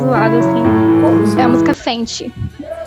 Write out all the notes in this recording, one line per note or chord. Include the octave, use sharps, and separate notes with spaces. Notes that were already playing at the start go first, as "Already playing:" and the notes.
Already playing: C#3
E4
F#3
A2
E3
G#3
E3